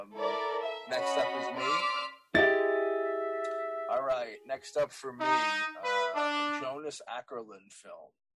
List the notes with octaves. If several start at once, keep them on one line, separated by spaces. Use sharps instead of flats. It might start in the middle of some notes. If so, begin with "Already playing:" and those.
E4 A4 A#4 D5
E5
C#4 F#4 D#5 B5
D5 C6 D6 E6 F6 B6
E4 G4 G#4 D#5 E5 A6
D#4
B4
D4